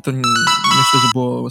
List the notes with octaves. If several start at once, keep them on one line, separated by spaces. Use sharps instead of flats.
E6
F#6
B5 E6
C#6
B5 E6